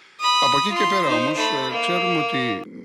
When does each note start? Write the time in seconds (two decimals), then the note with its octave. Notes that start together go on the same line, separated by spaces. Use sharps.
0.20 B5 D#6
0.71 F4 C6
1.03 D#4 C5
1.37 A3 B5
1.71 A#3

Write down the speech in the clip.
Από εκεί και πέρα όμως, ε, ξέρουμε ότι